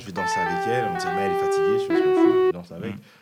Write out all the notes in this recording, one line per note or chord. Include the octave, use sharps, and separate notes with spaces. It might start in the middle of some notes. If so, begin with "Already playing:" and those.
A4
A4
G4
F#4
G4
E4
F#4
E4
F#4